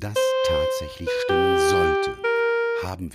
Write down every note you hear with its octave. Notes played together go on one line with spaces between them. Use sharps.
C5
B4
G4
A#4